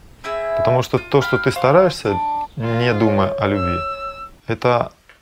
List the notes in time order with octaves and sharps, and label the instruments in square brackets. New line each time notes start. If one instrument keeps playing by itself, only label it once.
[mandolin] C4 E4 G#4 E5
F4
F5 G5 B5 F6
F#4 C5 F5
D4
[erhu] F4
[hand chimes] C#5
[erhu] E6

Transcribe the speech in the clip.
Потому что то, что ты стараешься, не думая о любви, это